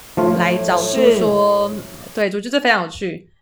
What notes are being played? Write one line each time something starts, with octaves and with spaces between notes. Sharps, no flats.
A2 F3 A3 F4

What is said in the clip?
来找出说，对，我觉得这非常有趣。